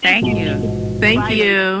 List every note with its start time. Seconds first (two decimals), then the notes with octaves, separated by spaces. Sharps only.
0.22 A1 G#2 B2 F3